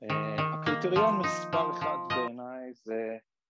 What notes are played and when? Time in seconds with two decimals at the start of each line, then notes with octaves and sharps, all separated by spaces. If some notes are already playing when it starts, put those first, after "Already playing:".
0.10 D#3
0.38 D#3
0.66 A#3
0.96 F3
1.24 D#4
1.53 F3
1.81 F3
2.10 F3 D#5